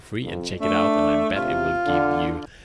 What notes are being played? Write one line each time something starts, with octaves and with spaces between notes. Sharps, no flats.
F2
A3 D4
C3 F4
D3